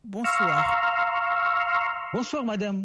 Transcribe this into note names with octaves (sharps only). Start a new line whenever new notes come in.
F5 A#5 C6 C#6 E6 F6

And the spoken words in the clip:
Bonsoir. Bonsoir, madame.